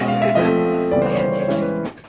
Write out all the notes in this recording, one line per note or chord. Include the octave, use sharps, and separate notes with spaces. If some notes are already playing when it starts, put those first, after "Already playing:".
Already playing: B2 G#3 C#4 F#5
F5
E5
F3 A3 C4 D#5
C#3 E3 G3 B3 D5
C5
C#5
C5
C#5
C#5
E3 G#3 C#4 E4
B4